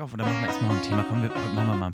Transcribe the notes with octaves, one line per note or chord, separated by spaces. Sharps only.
B3
A#3 C#4
B3 D#4
C#4 F4
D#4 F#4
D#4 F#4
F#4
C#4 F4
D#4 F#4
F4